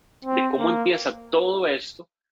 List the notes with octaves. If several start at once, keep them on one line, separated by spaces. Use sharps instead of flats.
C4
A#3